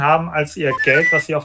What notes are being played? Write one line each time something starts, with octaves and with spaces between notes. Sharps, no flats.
C6
A6
G#6
F#6
B6